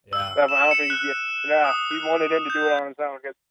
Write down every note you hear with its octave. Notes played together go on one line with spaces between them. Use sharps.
E6
E7
C#7
F#6
D#6
F#6
G6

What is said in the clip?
Yeah. Definitely. I don't think he get. Nah, he wanted him to do it on his own because